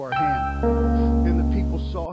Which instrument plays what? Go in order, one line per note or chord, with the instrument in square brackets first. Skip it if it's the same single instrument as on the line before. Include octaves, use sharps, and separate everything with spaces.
[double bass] C#2 [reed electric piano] G5 E6
[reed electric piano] A#3